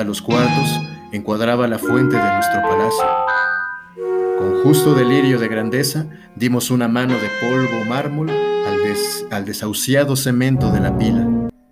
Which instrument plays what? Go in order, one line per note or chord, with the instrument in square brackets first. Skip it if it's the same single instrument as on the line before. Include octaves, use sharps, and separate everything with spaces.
[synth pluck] G#2 D#3 A#3 [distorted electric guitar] C4
[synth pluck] F3 B3 [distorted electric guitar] G#5
[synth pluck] G#3
[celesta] D4 F#4 A#4 F6
F5 C6 F6 A6 C7
E4 F5 G6
A4 A5 C6
C5 F#5 G5 A5 D#6 E6
B5 D#6 F#6 G6
[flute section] F#4 A#4
[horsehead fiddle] C5
G#4
[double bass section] F1 A#1 D#2 C#3 F#3
F2 A#3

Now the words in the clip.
a los cuartos encuadraba la fuente de nuestro palacio. Con justo delirio de grandeza dimos una mano de polvo mármol al, al desahuciado cemento de la pila,